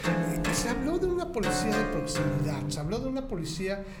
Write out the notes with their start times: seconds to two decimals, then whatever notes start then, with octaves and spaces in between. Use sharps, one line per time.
0.03 D3 E3 F3 G#3 A3 D#4
0.44 F#2 A3 F4 D5 E5 G#5
0.69 A#4
1.43 D3 F#3 A3 C4 D#4 F#4
1.72 F4 G4 C5 C#5 D#5
2.15 G2 C3 D#3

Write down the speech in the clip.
Eh, se habló de una policía de proximidad, se habló de una policía